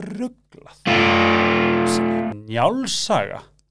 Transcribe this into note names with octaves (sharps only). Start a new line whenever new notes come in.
A3 F4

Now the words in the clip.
rugglað njálsaga